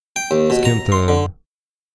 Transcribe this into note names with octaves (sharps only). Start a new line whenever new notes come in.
G5
D#2
B2
A#5
C6
D3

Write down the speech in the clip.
с кем-то...